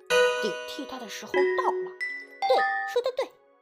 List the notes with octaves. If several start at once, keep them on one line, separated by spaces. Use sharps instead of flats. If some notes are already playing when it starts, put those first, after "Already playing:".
B4 D#5 A#5 F#6
F#4 A#6
B6
G5
D#6 A6 A#6